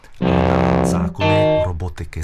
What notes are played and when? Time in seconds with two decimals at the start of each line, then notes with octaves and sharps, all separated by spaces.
0.22 C2 F3 G3
1.21 D#3 D#5 A5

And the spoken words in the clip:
a na zákony robotiky.